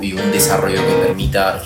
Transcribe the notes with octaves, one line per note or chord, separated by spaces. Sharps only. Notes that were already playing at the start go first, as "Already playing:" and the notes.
G3 A3 A#3 D5
D3 E3 C#4
A#2 D#3 G3 B3 C4 A#4
F3 C#4 D#4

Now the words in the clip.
y un desarrollo que permita